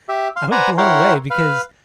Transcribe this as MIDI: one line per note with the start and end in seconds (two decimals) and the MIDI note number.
0.09 0.28 67
0.09 0.28 76
0.36 0.46 77
0.36 0.46 84
0.52 0.70 71
0.52 0.70 72
0.52 0.70 74
0.52 0.70 78
0.52 0.70 80
0.52 0.70 82
0.78 1.13 64
0.78 1.13 70
0.78 1.13 73
0.78 1.13 78
0.78 1.13 79
0.78 1.13 84
1.30 1.61 71
1.30 1.61 77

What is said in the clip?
I was blown away because